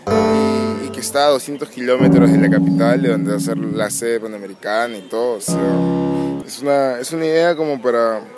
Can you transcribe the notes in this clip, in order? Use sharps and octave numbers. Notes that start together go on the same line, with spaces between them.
G2 A3
D3 E3 F#3 G3 A#3 C#4
C#2 F3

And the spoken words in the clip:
Y, que está a 200 kilómetros de la capital, de donde va a ser la sede panamericana y todo. Es una, es una idea como para